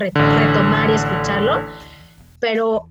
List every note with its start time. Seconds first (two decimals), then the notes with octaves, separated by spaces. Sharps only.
0.16 A1 D3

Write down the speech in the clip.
retomar y escucharlo, pero